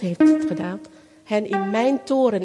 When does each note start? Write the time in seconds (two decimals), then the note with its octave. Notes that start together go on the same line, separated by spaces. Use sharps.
0.20 D#4
1.53 G4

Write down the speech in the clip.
heeft het gedaan, hen in mijn toren